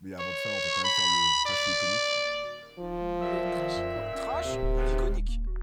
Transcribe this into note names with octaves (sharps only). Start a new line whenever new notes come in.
C#5
B5
D5
F3
F2 A#2 E5
C3
C#3 E3 B3